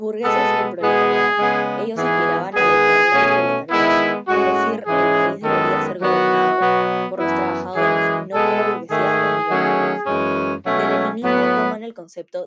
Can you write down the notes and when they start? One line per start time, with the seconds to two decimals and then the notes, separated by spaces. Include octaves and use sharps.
0.23 B2 G#3 B3 A4
0.81 B2 G#3 B3 G#4
1.39 C#3 G#3 B3
1.97 G#2 E3 B3 G#4
2.54 D#3 G#3 B3 G#4
3.12 B2 A3 C#4
3.70 D#3 G#3 B3 E4
4.28 A2 G#3 C#4 F#4
4.86 G#2 E3 G#3 C#4 G#4
5.43 F#2 D#3 G#3 B3 A4
6.02 D#3 F#3 B3 F#4
6.59 B2 F#3 B3
7.17 F#2 E3 B3 E4
7.76 F#2 E3 G#3 G#4
8.33 B2 G#3 B3 A4
8.91 G#2 D#3 A3 G#4
9.49 D#3 F#3 A3 C#4
10.06 F#2 E3 G#3 C#4
10.65 B2 F#3 A3 C#4
11.23 A2 F#3 B3